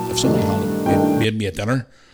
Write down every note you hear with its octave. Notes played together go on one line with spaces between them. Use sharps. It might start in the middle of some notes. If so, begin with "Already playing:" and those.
Already playing: A#2 F#3 A5
G2 D#3 A3 D4
G2 D#3 A3 D4 G5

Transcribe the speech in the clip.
If someone handed made, made me a dinner